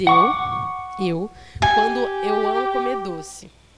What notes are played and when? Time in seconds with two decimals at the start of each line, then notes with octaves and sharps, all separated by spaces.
0.07 F#5 C#6 D6
1.62 G4 G#5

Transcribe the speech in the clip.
eu, eu, quando eu amo comer doce,